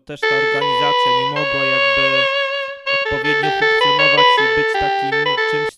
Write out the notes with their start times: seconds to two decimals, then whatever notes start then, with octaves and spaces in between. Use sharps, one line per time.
0.23 A4
0.61 B4
1.36 C#5
2.87 C#5
3.05 A4
3.24 A4
3.43 G4
3.62 A4
3.81 B4
3.99 C#5
4.18 B4
4.37 A4
4.74 G4
5.12 A4
5.26 B4
5.38 A4